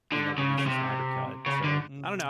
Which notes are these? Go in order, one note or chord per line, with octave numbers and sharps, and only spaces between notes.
D3
C#3
C#3
C3
C#3
D3